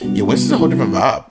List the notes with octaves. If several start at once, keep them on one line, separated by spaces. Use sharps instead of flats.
B2 G3 B3 D4 F#4
C3 G3 B3
F#4
C3 F#3 C4 E4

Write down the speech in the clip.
yeah. Winston's a whole different vibe.